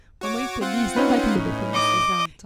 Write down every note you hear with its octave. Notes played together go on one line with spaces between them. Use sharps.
F#4 C#5 D6
C4 F4 F#5
C#4 D#4 B4
A2
D#5 D6